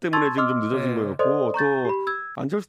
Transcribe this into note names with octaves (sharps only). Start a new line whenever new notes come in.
A5 C6 C#6 E6 G#6 A6
D#5 C6 D6 E6 F6
A4 C5 D5 D#5 C6 D#6
A#5 C#6 G6 A6
G4 B5
E6 G#6